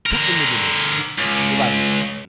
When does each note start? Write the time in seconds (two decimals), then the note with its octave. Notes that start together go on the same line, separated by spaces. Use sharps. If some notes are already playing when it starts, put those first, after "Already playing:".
0.06 D3 A#4
1.18 C#2